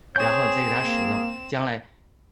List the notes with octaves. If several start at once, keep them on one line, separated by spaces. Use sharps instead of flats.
C4 G#4 C#5 G#5 G6 E7
A#3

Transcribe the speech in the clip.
然后再给他使用，将来，